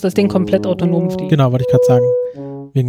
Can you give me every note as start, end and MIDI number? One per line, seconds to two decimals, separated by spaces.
0.14 0.71 44
0.76 1.31 54
1.58 2.25 71
2.35 2.61 49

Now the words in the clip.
das Ding komplett autonom fliegen. genau, wollte ich gerade sagen. Wegen